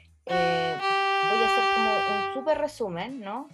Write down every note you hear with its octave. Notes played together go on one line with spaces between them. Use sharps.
F#4
G4